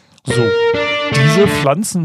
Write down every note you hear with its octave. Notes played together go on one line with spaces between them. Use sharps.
A#4
D4
A3
D3